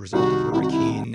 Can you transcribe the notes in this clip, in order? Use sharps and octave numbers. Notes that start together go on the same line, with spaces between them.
C2 C3 D#3 F#4
C2 C3 D#3 E4
F#4
E4